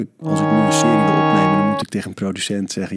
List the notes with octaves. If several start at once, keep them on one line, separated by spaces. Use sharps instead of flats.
D#3 C#4 C#5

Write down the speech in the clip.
Ik, als ik nu een serie wil opnemen, dan moet ik tegen een producent zeggen...